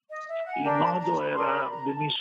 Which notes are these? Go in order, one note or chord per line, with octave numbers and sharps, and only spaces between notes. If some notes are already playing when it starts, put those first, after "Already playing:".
D#5
E5
F#5
G#5
D4 G4 A#4 G5
A5
A#5
B5
B5
D4 G4 A#4 C6
B5
A#5
A5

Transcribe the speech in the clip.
il modo era Demis